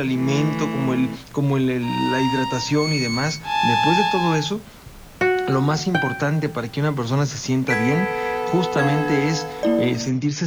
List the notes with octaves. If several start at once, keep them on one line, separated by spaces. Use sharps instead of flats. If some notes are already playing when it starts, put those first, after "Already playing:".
E3 A3
A#5
C#7
G#5 A5
F#4
G5
B3 A4 G#6 B6 D7
D4 F5 G#6
A#3 E4 D5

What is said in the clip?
alimento, como el, como la hidratación y demás, después de todo eso, lo más importante para que una persona se sienta bien justamente es eh, sentirse